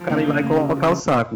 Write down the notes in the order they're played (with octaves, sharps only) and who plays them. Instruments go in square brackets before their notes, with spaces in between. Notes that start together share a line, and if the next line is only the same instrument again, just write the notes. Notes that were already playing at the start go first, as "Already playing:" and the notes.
Already playing: [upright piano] F3
[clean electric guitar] C#3 [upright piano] A#3
[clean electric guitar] D#3
[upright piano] A#3
[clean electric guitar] C#3
[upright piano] A#3
C3
F3